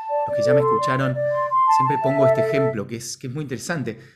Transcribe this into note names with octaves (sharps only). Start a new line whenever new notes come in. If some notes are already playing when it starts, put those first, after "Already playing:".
Already playing: A5
D5
D5
A4
C6
D5
D5
D5
C6
C6
A5
A5
E5
A4
E5
A4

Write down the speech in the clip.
los que ya me escucharon, siempre pongo este ejemplo que es, que es muy interesante.